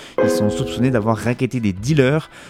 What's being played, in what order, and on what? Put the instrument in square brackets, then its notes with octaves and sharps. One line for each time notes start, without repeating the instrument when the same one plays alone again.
[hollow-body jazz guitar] B3 E4 G#4 C5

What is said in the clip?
Ils sont soupçonnés d'avoir raquetté des dealers.